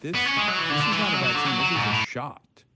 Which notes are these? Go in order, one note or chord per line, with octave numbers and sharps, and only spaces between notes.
B3
C#4
G#3
F#3
E3
D3
D3
E3
G#3
F#3
F#3
D3
F#3
F#3
G#2
A2